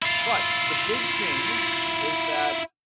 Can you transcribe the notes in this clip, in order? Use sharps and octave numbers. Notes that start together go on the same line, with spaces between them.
E4 F4